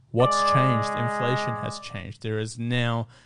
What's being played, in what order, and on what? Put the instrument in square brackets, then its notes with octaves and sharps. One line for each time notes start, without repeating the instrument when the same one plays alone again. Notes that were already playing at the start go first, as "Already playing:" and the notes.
[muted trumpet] G#3 [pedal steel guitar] D5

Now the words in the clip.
What's changed? Inflation has changed. There is now